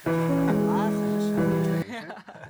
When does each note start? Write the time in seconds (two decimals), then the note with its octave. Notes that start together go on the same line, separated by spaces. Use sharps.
0.06 E3
0.29 C#4
0.50 G#3
1.37 E3 G3